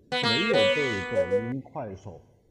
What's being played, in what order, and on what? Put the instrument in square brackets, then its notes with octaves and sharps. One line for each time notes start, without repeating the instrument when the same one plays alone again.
[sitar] B3
A#3
[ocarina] B4
[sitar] B3 [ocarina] C#5
[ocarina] C#5
B4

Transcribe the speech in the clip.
没有被抖音、快手、